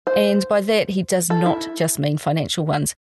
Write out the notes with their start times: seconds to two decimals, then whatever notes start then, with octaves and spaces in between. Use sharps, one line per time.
0.07 C5
1.30 A4
1.46 E4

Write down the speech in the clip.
And by that, he does not just mean financial ones.